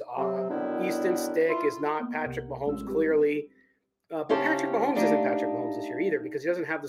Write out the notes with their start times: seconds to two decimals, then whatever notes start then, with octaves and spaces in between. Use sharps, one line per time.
0.17 C3 F#3
0.49 F#2 D3 D#3 B3 D4 E4
1.49 E4 F4
2.00 A#3 B3
2.23 C2 C3 A#4 F#5
2.65 A1 G3 G#3 C#4 F4 E6
2.87 C4 G4 B4
4.29 C#3 C#4 E4 G4 C5 A5
4.95 G3 A3 A#3 D4 D#4 G4